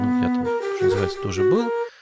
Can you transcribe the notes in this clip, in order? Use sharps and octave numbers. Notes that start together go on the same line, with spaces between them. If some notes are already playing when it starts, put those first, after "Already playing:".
Already playing: B3
A#4
G4
F#4
A#4
G4
G4
F#4
G4
A#4